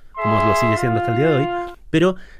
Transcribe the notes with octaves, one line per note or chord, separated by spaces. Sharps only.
G#4 E5 C6
F4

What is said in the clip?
como lo sigue siendo hasta el día de hoy. Pero